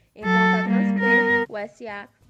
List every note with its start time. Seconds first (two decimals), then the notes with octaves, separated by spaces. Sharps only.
0.24 F#3 A4
0.67 G3 A#3
1.00 B3 A#4